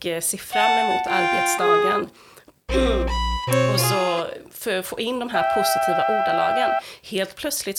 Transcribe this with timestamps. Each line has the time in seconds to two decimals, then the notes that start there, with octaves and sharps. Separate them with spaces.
0.53 F#5 A5
1.07 F4 G5
1.60 G#4 D#6
2.69 A#1 C4
3.09 B5
3.47 B2 C4 C#5
3.78 F4 G#4
5.34 E5 G5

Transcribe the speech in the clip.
ser fram emot arbetsdagen. och så för att få in de här positiva ordalagen. Helt plötsligt